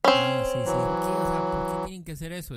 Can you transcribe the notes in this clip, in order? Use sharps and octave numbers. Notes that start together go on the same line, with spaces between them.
C4 C#4
E3 F#3